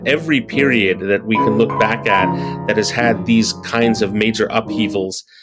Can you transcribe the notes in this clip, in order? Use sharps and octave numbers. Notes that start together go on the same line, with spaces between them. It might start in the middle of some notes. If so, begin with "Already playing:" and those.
Already playing: A#1 A2 F#3 B3
G2 E3 A3
C#2 C#3 E3 G#3 B5
C6
B5
B5
E2 C#3 F3 A#5
F#2 D3 F3
C2 A#2 F#3 G5
D#2 D#3 G3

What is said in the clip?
Every period that we can look back at that has had these kinds of major upheavals